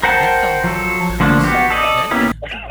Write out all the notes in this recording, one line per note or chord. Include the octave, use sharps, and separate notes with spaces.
A#4 C5 F#5 G5 A5
F3 F#3 A4
D3 F3 A3 A#3 D4
B3 F#4 G4
A4 D5 D#5
A#3 B3 C#4 E4 G4